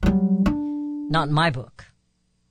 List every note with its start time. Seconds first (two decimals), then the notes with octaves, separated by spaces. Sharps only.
0.03 F#3 G3
0.46 D4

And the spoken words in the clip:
Not in my book.